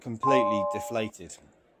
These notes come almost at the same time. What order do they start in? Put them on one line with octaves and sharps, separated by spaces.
C6 G#5 D5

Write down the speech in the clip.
completely deflated.